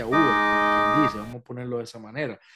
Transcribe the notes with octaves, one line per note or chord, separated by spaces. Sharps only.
G#3 D#4 D#5 D6